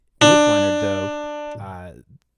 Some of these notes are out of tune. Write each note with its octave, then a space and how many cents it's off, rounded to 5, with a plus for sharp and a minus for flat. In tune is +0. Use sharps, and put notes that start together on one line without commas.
D4 +15